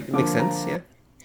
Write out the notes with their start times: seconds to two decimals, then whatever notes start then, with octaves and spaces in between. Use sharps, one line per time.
0.14 D3 F3 A#3 D6
0.40 A#5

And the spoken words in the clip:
It makes sense. Yeah.